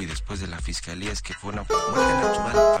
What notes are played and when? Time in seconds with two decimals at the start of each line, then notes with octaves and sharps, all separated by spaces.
1.70 A4 D5
1.96 C4 B4 G#5
2.23 G#3
2.54 G#3 E5